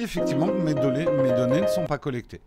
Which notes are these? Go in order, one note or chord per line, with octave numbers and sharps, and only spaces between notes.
F3 C4 D#4 D#5
C5
D#5
C5
C5
D#5
C5
D#5